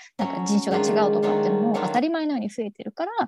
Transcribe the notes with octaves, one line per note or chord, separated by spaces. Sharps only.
F#3 A3 C#4
D#3 F#3 G#3 A3 D4 F4
D#3 F#3 A3 D4 F4
D#3 F#3 A3 D4 F4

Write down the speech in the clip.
なんか人種が違うとかっていうのも当たり前のように増えてるから